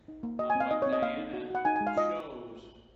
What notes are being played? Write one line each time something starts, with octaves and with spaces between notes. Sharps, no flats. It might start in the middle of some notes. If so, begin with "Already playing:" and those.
D#4
A#3
F#4 D#5
G#5
C4
F5
D#4 D#5
C#5
C4
D#5
A#3 F5
D#4
F#4
F#4 F#5
D#4 G#5
G#5
G#3
F5
F4 D#5